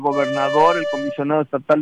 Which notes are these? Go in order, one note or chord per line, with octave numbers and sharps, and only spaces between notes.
D5